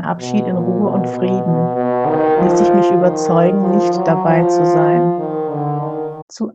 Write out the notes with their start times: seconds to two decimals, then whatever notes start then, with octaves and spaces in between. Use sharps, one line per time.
0.19 B2
0.51 A#2
0.82 B2
1.13 B2
1.44 B2
1.75 B2
2.06 D#3
2.38 F3
3.01 D#3
3.62 F3
3.94 F#3
4.24 F3
5.18 D#3
5.49 D3
5.81 D#3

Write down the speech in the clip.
Abschied in Ruhe und Frieden, ließ ich mich überzeugen, nicht dabei zu sein. Zu